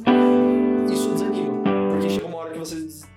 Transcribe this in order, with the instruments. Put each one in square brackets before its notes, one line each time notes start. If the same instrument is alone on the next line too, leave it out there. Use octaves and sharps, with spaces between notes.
[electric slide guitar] A3 D4 G4 B4 [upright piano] B3
[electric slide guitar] G3 D4 G4 B4